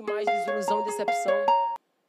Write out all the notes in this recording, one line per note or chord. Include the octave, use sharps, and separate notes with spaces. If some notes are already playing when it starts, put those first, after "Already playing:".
G#4
F5
C#5
A#5
G#4
F5
C#5
A#5